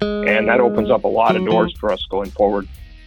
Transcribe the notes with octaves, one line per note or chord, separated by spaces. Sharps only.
G#3
F#3
F3